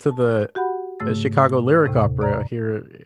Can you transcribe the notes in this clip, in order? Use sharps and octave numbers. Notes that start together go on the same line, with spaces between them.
A5
F#4 G4 F#5 B5
G#2 C#3 A3 E6 A6
D#2 A2 C3
D5 A#5